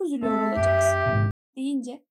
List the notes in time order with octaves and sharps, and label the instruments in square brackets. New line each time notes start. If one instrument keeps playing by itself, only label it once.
[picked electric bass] C4 [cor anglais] A4 [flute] E5
[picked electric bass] F#2 [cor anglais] G4
[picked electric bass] A1 G#2 C3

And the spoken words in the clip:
üzülüyor olacaksın deyince